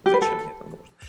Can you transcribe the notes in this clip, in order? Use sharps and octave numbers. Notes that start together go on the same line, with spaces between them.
G4
B4
A4